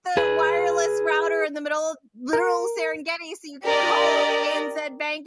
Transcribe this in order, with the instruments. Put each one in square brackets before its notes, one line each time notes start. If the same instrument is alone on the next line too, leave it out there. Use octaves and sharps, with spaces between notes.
[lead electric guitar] G#4 B4
[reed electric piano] A#4
[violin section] D4 G4 A#4 D5 D#5